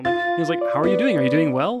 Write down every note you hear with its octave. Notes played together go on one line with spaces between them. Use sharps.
F4 A6
D5
B3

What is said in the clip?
Like he's like, how are you doing? Are you doing well?